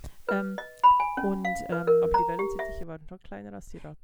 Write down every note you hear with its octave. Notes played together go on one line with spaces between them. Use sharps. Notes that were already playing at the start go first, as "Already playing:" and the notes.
B4
D#5
B5
G#5
C#4
F5
B4
A#4
A#5
G4
E5